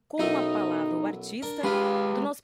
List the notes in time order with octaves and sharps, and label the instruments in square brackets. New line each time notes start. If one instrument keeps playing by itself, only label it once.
[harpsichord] B1 F#2 E4 [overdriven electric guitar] D#4
[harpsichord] D4 A#4
[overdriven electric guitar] G#3 B4 [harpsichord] F4 G4